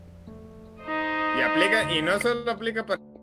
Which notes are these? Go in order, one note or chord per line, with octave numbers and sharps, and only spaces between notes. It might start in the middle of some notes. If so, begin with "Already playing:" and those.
D#4 C5 D#5